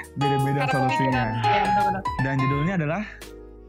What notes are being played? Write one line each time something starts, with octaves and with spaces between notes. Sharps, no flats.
G#4
G5
D#4
A5
G#4
G#5
B5
A5
F4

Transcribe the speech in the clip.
beda-beda solusinya ya, benar -benar. dan judulnya adalah